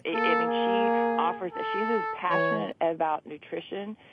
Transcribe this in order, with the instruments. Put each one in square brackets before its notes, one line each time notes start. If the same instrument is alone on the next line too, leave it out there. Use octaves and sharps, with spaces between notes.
[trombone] A#3 [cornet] A4
[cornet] G#4
A4
[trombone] E3 [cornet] C#5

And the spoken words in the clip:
I, I mean, she offers it. She's as passionate about nutrition